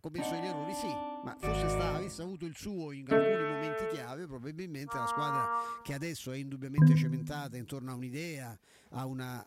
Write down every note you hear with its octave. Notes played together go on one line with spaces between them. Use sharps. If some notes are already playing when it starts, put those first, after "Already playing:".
C4 D4 D#4 F#5
G#1 F#4 D5
A3
A#3
D#3 B3